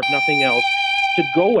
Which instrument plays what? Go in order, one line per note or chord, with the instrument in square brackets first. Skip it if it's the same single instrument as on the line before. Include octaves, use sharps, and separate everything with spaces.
[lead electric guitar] G5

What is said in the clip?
if nothing else, to go